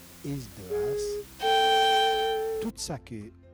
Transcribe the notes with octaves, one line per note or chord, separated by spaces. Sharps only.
G#4
A4 G5